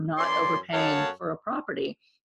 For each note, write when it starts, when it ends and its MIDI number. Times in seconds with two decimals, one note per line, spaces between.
0.18 0.56 42
0.18 0.56 52
0.18 0.56 54
0.18 0.56 74
0.18 0.56 84
0.73 1.10 42
0.73 1.10 69
0.73 1.10 73
0.73 1.10 77
0.73 1.10 78
0.73 1.10 81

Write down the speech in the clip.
not overpaying for a property.